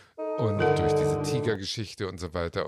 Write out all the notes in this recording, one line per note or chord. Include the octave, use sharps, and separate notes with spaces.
D#4 A4
G2 D3 F4 A4 A#4 F#5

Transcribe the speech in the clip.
und durch diese Tigergeschichte und so weiter.